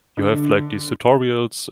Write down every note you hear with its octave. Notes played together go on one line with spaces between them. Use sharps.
D3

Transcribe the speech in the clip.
you have like these tutorials